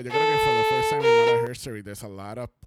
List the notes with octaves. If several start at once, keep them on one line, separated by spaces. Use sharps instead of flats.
A4
A#4